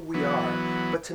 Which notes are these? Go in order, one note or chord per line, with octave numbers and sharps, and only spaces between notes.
E3 F#3 B3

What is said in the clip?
we are, but to